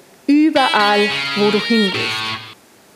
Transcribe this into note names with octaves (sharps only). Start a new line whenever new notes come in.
E4
C#4
C#3
A#4
A2